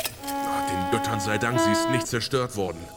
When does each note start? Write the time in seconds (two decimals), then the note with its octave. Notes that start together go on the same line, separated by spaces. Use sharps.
0.22 C#4
1.53 E4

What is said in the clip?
Ah, Den Göttern sei Dank, sie ist nicht zerstört worden.